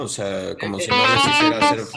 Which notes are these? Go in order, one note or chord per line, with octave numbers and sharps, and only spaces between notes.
B3
C4
C#4
D4
D#4
D4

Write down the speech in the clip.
O sea, como Eh, si no eh, les sí, hiciera hacer